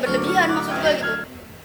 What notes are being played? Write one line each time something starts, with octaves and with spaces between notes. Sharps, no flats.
D3 F#3 A3 D4 C#6 F6
D6
C#6 F6
D6 F#6
F6 G#6
F6 G#6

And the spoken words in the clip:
berlebihan maksud gue gitu.